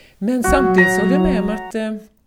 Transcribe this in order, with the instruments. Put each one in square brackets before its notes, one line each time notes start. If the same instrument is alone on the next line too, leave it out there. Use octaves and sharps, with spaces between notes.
[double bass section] F#3 [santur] F#4
[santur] A#5